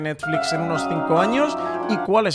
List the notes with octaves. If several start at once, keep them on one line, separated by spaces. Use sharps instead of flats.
F5
C#3 E5 F#5
G3
F#3 D#5 F5
D#4
F3 D5 E5
C#4
F3
G#5
G5
D4 F#5
F5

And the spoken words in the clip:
Netflix en unos 5 años y cuáles